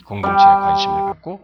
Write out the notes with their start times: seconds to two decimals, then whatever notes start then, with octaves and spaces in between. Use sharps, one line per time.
0.23 G3 G5